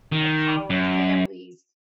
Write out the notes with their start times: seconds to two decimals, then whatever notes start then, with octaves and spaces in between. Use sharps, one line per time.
0.12 D#3
0.70 F#2